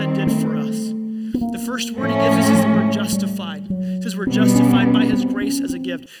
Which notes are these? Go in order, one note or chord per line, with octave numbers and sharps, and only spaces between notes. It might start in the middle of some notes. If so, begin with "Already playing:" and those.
Already playing: D#3 G3 C4
A3
B3
A#3
A2 F3 A3 C#4
G#3
G3
F#3
B2 G3 B3 C4
C#4
C4
C#4
C4
C#4
C4